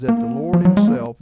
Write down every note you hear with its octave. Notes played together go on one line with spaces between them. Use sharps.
A#3
F3
F#3
G#3
A#3